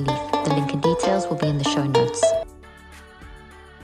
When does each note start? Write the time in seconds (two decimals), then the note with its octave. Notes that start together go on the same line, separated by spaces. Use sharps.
0.08 D4
0.33 D4
0.50 C#4
0.84 B4
1.03 F3
1.42 D#5
1.66 D4
1.95 A#4
2.23 E5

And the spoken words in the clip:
Leaf. The link and details will be in the show notes.